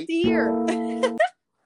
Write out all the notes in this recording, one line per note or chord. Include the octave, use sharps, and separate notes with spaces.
A#3 E4 A4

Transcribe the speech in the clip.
like to hear.